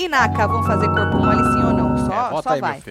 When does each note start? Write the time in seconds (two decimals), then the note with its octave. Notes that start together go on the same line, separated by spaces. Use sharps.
0.15 F#5
0.19 F#1 F#2 D#3 F#3 G#5
0.35 C#6
0.50 C#6
0.65 F#1 F#2 D#3 F#3 E6
0.81 E6
0.96 F#6
1.11 C#2 B2 F#3
1.23 E6
1.34 E6
1.46 E6
1.58 C#2 B2 F#3